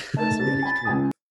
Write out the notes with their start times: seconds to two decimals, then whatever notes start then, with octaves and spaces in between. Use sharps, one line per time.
0.17 A3 D#4 A#4 A5
0.39 C2 C#3 A6
0.62 G#5 B5
0.85 C#2 G#5 D#6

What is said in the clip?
Das werde ich tun.